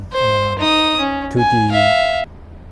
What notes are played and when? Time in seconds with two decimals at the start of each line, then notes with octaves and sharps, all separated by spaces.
0.13 C5
0.59 D#4 D#6
1.00 C#4
1.38 G#5
1.72 E5 F5